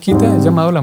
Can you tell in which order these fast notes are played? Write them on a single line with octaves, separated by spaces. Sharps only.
G3 G#2 C4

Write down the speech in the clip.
quita es llamado la